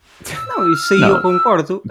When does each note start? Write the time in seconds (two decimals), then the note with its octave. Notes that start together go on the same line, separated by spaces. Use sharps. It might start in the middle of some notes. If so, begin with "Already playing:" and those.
0.35 E6
0.71 F6
1.07 E6
1.25 E6